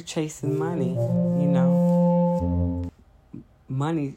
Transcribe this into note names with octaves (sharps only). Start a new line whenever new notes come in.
C3
F3
A#2
F3
F2